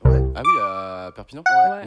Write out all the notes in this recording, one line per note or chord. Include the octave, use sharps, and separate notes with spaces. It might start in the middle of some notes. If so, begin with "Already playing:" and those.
C2
D6
F#5